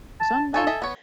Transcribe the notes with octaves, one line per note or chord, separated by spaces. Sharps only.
A5
F4 A4 C#5 G#5
D#5 E5 G#5
B3 C#5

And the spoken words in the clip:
på söndagen.